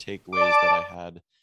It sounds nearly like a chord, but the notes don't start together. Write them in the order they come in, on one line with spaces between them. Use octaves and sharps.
D6 D5 A5